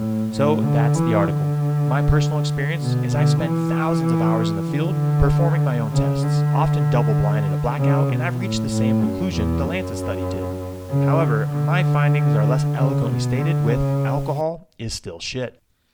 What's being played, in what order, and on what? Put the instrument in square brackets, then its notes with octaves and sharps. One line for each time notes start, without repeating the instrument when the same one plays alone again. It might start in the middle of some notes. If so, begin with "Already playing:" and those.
Already playing: [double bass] A2
A2
D3
E3
D3
B2
D3
E3
D3
C#3
D3
C#3
B2
A2
A2
F#2
E2
F#2
C#3
D3
D3
C#3
B2
D3
C#3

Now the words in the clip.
So that's the article. My personal experience is I've spent thousands of hours in the field performing my own tests, often double blind in a blackout, and I've reached the same conclusion the Lancet study did. However, my findings are less eloquently stated with alcohol is still shit.